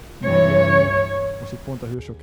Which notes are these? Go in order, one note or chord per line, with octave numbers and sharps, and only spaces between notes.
G2 E3 C#5